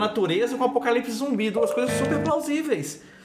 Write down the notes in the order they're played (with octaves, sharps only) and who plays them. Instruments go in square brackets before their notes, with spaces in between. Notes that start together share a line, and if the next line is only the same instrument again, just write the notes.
[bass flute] C#4
[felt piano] C5 D5
[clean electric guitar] D#2 G#2 A3 [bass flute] A#4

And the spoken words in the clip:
natureza com o apocalipse zumbi, duas coisas super plausíveis.